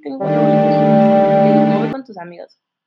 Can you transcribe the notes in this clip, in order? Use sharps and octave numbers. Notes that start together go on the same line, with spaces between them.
D#3 G3 A3 D4